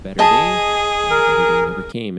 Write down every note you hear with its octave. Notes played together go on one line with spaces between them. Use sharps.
G#4 D#5 A5
A#4